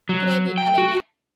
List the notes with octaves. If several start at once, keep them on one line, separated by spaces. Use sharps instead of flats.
F#3
G5
F#4